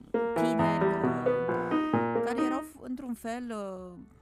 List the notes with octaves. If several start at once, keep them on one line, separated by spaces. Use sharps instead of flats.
A#3
E3
E2
G3
B2
B3
A#1
D#4
A#2
A#3
D#4